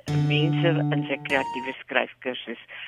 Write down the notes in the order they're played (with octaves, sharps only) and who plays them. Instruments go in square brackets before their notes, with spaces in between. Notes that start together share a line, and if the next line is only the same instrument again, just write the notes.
[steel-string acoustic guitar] D3
A#5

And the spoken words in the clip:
mense in sy kreatiewe skryfkursus